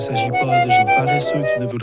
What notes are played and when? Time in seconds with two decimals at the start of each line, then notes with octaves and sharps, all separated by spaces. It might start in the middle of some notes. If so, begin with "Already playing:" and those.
Already playing: C#3 E3
0.16 C#2 G5
0.34 F#5
0.48 F#5
0.52 C#2 F5
0.71 F#5
0.89 B2 G5
1.07 F#5
1.25 G3 E5
1.44 D#5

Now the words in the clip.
s'agit pas de gens paresseux qui ne veulent